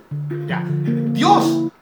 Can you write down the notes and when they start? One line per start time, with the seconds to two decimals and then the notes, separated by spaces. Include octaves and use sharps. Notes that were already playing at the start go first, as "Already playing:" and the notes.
0.11 D3
0.31 F4
0.50 F3
0.69 D3
0.88 A#3
1.06 A#3
1.26 E4
1.45 E4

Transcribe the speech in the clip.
Ya. Dios,